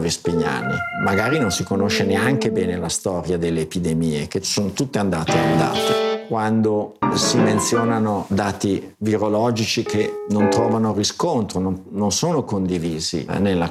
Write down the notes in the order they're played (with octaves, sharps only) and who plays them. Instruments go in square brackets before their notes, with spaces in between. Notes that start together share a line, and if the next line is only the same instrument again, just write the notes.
[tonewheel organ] A4
F5
A3
[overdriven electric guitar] D#2 A2 [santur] G3 G#3 G4
[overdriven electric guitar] A3
[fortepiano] C#2 B2 G3 D4 A#5 D6
A1 G#3 A3 C#5
E3 F#3 D4 F4 G4 C5
B5 C6
B3 D6 F#6
C#4
[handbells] G#4
D4 G4 B4 C#5 E5 G#5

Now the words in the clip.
Vespignani, magari non si conosce neanche bene la storia delle epidemie, che sono tutte andate a ondate. Quando si menzionano dati virologici che non trovano riscontro, non, non sono condivisi eh, nella